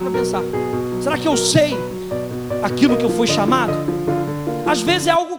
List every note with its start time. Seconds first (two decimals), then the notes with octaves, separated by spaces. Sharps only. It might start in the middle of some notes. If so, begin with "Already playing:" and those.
Already playing: F#3
0.13 B2 A#4
0.33 F#3 A#4
0.53 B2 G#4
0.73 B2
0.92 F#3
1.13 B2
1.32 F#3 A#4
1.52 B2
1.71 F#3 B4
1.90 F#3
2.11 B2 D5
2.31 B2
2.50 B2 D5
2.70 B2
2.89 A#3 D#5
3.09 F3
3.28 D3 D#5
3.48 F3
3.68 D3 D#5
3.88 F3
4.07 D3 F4
4.27 D3
4.47 A#3 F4
4.66 F3
4.87 D3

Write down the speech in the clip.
para pensar. Será que eu sei aquilo que eu fui chamado? Às vezes é algo